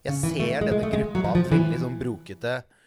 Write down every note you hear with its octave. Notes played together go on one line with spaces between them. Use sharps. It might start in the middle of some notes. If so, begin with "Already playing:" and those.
C#3
E3
A3
G#3
G#3
A3
G#3
F#3
F3
F3
E3